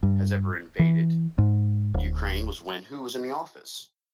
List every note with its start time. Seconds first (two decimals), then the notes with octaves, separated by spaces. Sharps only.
0.03 G2
0.79 E3
1.38 G#2
1.94 D1